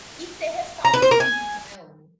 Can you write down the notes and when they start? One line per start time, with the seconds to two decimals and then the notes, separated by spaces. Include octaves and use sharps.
0.85 A#5
0.93 B4
1.02 C5
1.11 A#4
1.20 G#5